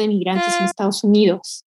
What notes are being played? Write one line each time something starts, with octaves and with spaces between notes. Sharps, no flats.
F4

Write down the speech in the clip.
de migrantes en Estados Unidos.